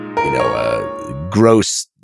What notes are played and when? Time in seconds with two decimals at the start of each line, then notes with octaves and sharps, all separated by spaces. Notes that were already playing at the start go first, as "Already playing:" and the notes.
Already playing: A#2 G#3 D#4
0.17 A#4
0.40 C#5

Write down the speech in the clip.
you know, a gross,